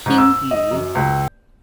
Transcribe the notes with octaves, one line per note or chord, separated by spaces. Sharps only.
G#2
E6
D#5
F#2
C#2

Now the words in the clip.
听雨，